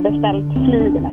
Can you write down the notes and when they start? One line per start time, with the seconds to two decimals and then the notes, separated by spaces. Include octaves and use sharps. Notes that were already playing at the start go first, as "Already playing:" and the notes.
Already playing: D4
0.09 D3
0.32 D3
0.55 D#2 C4
0.79 D3 D4